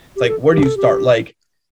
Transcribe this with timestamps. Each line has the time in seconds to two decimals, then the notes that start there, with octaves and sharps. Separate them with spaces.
0.16 G4
0.28 A4
0.52 G4
0.64 A4
0.77 G4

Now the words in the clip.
It's like where do you start? Like